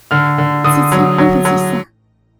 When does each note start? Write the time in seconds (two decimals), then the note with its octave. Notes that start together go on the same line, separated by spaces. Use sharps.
0.11 D3 F6
0.38 D3
0.64 D3 D#6
0.92 F#3
1.18 F#3
1.45 F#3